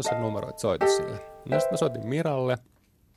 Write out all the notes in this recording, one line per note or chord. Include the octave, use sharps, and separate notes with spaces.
A4 D#5 F5
G4 A4 D#5 G5
B4 C5 E5 G5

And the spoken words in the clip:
on se numero, että soita sille. No sitten mä soitin Miralle